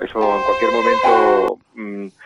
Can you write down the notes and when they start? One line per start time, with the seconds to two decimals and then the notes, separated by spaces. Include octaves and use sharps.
0.21 F4 G4 C5
1.03 C#4 F#4 G5 G#5